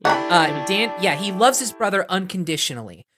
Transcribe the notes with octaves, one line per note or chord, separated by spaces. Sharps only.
A3 D4 E4 G4 F#5 B5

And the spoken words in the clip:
Mhm, Uh, mhm. Dan, yeah, he loves his brother unconditionally.